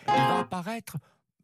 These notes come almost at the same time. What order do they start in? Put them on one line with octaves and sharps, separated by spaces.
G#4 F4 C4 A#3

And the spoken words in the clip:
Il va apparaître.